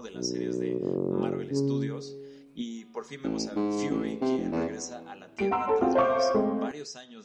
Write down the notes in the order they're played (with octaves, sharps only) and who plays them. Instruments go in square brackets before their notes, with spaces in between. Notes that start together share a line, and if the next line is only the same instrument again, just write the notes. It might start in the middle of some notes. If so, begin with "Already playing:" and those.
[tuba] B1
F#1
C#3
[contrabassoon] A1
G#2
A1
C3
F1
E2
[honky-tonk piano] G3 D7
F#5 A#5 C6 E6
A4 C#5
C4 F4 F#4 G#4
C5 C#5 E5 F5 C#6 D6
G#3 A3 C4